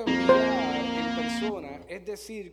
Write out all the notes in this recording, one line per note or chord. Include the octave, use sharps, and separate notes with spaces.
F2 A#3
C5